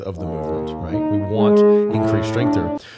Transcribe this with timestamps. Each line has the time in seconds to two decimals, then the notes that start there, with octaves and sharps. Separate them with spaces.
0.15 D#2
0.91 D#4
1.35 G#3
1.90 A2
2.40 D4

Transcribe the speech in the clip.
of the movement, right? We want increased strength there.